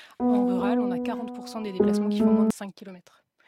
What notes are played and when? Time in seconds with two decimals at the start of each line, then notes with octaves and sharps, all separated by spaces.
0.20 B3
0.59 B3
1.80 G#3
2.20 A3